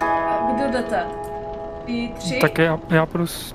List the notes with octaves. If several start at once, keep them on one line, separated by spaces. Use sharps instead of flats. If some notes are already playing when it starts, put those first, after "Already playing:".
E3 G#4 G#5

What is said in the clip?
kdo jdete? Ty tři? Tak já, já půjdu s...